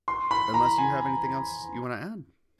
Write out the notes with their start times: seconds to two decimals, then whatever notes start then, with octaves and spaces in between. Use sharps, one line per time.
0.08 C6
0.31 B5
0.54 A#5
0.78 G#5